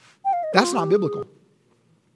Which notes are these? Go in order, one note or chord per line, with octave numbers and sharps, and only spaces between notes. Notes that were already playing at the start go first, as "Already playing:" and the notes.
G5
F5
D#5
G4
F4
G4
G#4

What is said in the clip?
That's not biblical.